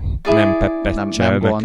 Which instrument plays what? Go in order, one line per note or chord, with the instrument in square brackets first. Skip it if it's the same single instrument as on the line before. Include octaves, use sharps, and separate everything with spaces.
[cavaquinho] E4 G#4 D5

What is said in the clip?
Nem Nem- peppecselnek nem gond.